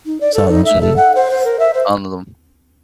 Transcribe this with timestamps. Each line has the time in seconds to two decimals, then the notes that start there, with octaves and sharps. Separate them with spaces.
0.06 D#4
0.21 D5
0.34 A4
0.49 D#4
0.65 E5
0.81 A4
0.97 F#5
1.15 C5
1.31 C5
1.45 A#4
1.59 E5
1.74 C5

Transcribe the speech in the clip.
sağdan soldan. Anladım.